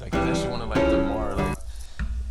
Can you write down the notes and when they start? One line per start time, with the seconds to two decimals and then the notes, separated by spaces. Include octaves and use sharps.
0.13 F2 E3 G3
0.75 C#3 F3 C#4 E4 A4
1.38 D3 G3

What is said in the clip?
Like he's actually one of like the more like